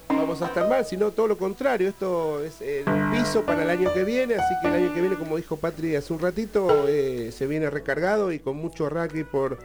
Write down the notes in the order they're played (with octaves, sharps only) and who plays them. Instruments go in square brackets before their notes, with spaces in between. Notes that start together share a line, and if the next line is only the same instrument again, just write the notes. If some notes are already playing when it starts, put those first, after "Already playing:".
[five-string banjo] D#3 [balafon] C#4 D#4
[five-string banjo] B3 C4 G5
D#5
[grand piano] G1
D4
D5
F#5
D4
[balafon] A4